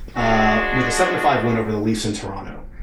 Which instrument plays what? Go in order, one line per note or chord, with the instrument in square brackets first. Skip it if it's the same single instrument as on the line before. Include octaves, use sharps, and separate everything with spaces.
[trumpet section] G#3 D4 F#4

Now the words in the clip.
uh, with a seven to five win over the Leafs in Toronto.